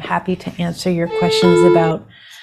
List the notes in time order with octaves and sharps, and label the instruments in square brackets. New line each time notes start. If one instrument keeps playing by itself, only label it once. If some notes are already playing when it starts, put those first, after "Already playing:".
[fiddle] A4
[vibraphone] F4 B5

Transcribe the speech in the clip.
happy to answer your questions about